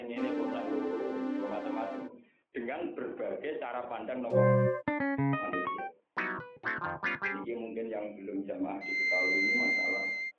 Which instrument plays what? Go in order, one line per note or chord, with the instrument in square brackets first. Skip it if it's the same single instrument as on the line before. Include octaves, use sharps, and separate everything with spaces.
[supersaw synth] C4 D4
[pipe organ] B2 G3 [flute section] C5 D5
[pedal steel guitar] D4
C#4
C#3
D#5
D#5
C#6
G5
[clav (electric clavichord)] F#3 G3 B3 D#4 E4 F#4
B4
A3 C4 D4 E4 F#4
F2 D#3 F3
G3 B3 C#4 F4
G3 G4 G#4 C5
[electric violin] C7